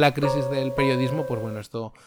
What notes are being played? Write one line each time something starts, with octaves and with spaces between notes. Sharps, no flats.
G#4 C5 C#5 A#5
C5 E5 B5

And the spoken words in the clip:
la crisis del periodismo, pues bueno, esto